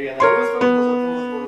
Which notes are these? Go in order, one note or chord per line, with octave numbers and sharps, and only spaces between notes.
A#4 C#5 C6
B3